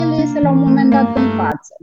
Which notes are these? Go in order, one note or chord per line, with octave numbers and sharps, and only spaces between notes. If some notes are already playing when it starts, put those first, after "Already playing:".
Already playing: C3 A#3
D4
E3
A3
G2 A#3
G2 A3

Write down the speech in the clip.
ele este la un moment dat în față.